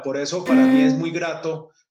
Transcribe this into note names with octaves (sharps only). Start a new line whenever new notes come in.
C4